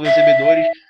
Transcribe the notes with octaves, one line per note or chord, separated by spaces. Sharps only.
E5